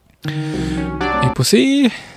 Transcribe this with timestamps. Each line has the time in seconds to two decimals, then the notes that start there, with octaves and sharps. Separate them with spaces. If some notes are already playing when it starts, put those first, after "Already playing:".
0.25 D3 D#3
0.54 C2 F3 F#4
0.77 C#4
1.01 F#3 D4 G4 C#5 D5
1.14 A3 C4